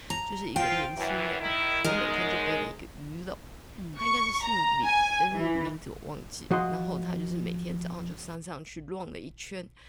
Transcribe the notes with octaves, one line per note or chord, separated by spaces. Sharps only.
A#5
F3 C4 F4 G5
F#2 E3
D#3 E4
F#2 G#3 D#4 A#4
C#6
A#5
G#5
E3
F3 F#4 D#5 C6